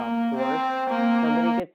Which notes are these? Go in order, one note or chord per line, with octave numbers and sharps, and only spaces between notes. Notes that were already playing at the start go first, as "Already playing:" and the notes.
Already playing: A#3
C4
A#3